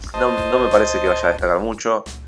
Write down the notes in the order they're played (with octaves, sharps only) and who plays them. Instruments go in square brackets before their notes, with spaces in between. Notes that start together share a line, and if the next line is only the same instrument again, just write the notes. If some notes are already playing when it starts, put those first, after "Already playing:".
[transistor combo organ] C5 D#5 A5